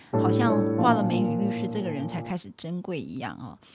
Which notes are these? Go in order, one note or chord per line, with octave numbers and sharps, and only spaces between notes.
A2 G3 D4 A4 C#5
A2 G3 D4 A4 C#5
A#2 F3 A#3 D4 F4
A#2 F3 A#3 F4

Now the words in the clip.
好像挂了美女律师，这个人才开始珍贵一样哦。